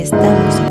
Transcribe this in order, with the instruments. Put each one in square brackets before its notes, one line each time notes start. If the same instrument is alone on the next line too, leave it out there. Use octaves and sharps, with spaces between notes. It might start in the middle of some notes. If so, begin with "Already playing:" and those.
[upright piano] G#2 [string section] D#3 A#3 E4 B4 D#5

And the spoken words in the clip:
estamos en